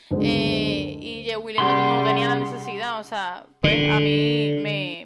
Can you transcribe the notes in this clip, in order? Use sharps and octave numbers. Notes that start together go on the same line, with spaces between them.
F#1 D2 D3 G#3 B3 C5
C3 G3 C#4 G#4 F#5 C6
D3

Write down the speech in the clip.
Eh, y Jay Wheeler no, no tenía la necesidad, o sea, pues a mí me,